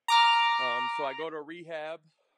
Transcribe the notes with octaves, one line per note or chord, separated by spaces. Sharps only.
A#5 D6 F6